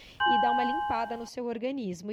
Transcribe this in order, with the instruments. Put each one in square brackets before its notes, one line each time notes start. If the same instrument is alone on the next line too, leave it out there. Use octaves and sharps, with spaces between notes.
[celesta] G#5 C6 G6 F#7